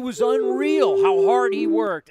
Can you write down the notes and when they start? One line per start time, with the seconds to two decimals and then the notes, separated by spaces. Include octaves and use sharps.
0.18 A4
0.43 G4
0.50 F#4
0.57 G4
1.42 G4
1.55 D4
1.60 E4